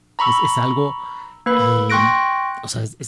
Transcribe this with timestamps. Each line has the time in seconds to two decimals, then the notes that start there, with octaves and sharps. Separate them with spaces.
0.19 A#5 B5 C#6 E6
1.46 A#3 B4 B5
1.90 G5 C6 C#6 F#6 A#6 D7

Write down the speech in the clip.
Es, algo, eh, o sea,